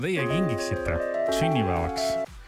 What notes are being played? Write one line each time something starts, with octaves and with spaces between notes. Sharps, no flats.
C4 F4 G#4 C#5
D#5
C#5
C5
D5
D#5
E5
C#4 F#4 A4
G5
G#5
F#5
F5
E5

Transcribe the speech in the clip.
teie kingiksite sünnipäevaks